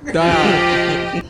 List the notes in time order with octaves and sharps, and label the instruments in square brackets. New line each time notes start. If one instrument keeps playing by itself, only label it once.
[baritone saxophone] F3 [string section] G4 D#5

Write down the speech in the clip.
Dah.